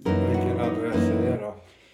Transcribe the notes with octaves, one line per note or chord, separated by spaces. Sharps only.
F#2 E3 A#3 D#4 A#4
F#4
D#4
F#2 E3 A#3 D#4